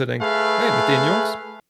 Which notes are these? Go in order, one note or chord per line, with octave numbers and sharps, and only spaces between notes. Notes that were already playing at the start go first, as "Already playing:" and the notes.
A3 G#4 B4 F5